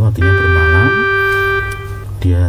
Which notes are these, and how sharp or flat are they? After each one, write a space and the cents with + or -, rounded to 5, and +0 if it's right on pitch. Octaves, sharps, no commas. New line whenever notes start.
G4 +0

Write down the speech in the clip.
artinya bermalam dia